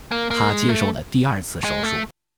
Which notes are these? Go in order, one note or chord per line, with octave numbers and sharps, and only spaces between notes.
A#3
A#3
G#3
A3
G#3
A3